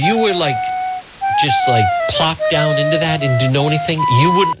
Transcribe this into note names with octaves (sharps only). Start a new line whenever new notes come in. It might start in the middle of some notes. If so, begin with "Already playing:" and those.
G5
F#5
F5
F#5
G5
G#5
G5
F#5
F5
E5
D5
D#5
E5
D#5
F5
E5
F#5
F5
B5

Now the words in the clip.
you were like, just like plop down into that and didn't know anything, you wouldn't